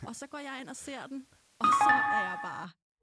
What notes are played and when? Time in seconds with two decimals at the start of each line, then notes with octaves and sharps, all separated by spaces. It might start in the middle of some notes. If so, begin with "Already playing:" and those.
1.64 D#6
1.72 C#6
1.81 G#5
1.89 A6